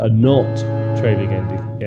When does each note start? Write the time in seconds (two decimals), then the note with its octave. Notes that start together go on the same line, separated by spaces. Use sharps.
0.24 A2 C#3